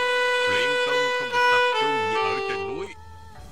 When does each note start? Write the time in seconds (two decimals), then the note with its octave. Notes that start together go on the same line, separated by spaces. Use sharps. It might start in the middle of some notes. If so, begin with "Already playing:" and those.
Already playing: B4
0.90 B4
1.32 B4
1.73 A4
2.16 G4